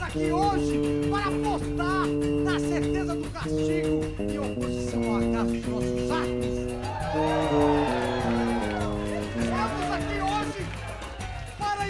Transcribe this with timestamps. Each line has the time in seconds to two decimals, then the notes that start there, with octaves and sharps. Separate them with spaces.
0.15 D#3
0.52 D3
1.25 D3
1.61 D3
3.45 D#3
4.19 G#2
4.56 B2
4.92 A#2
5.66 B2
7.13 D#3
7.50 D3
7.87 B2
8.24 A#2
8.61 G#2
9.34 A#2
9.71 D3